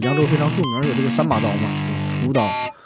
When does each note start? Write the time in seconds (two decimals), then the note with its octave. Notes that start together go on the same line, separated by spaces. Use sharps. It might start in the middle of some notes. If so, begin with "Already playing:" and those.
0.03 F#4
0.21 B2 E3
0.64 C6
0.83 C#3 A#3
1.31 G2 D3
2.35 D#5 A5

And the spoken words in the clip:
扬州非常著名，有这个三把刀嘛，对吧？厨刀、